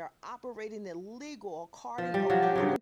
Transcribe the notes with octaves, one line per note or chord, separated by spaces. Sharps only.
F3
G3
F3 F#3 F#4
G4
G2 C#3 F#3